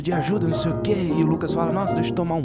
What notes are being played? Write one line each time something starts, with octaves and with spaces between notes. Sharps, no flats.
C2 G5
A#2 G#3
C2 D#5
A#2 G#3
F2
D#3 G3 A#3
F2
D#3 G3 A#3
C2 D#5
D#5
A#2 G3 A#3 F5
C2